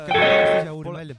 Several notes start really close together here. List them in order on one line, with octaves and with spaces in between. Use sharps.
G5 A4 F#4 D#5 C#5